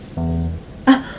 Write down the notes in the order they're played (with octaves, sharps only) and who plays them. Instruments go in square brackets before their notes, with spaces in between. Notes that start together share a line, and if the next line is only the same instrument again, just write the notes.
[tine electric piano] E2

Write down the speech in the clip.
あ、